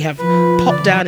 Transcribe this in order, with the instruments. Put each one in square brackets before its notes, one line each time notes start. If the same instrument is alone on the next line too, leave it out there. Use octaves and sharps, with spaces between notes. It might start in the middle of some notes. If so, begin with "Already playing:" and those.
[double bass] F3 [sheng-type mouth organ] B4
[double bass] D3 [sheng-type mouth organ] D5